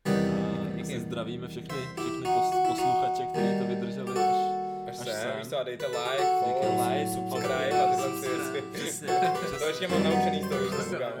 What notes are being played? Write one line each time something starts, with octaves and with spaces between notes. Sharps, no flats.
E2 C3 D#3 G3 B4 D#5
C5 E5
E4 G4
D#4 F#4
F#4
E4
D#4 F#4
D#2 D#3 G3
G4
F#4 A4
B4
A4
G4
F#4 A4
A2 F#3
A4
G4 B4
F#4 A4
E4 G4
E4 G4
F#4 A4
C5
G4 B4
E5
B4 D#5
F#2 D#3 G3 C4 E4
B3 D#4
C5
G4 B4
D#5
A4 C5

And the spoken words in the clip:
A díky, díky. asi zdravíme všechny, všechny posluchače, kteří to vydrželi až Až, až sem, sem. Víš co, a dejte like, follow, like, subscribe odběr, a tyhle věci. Přesně, přesně. to ještě mám naučený z toho YouTube.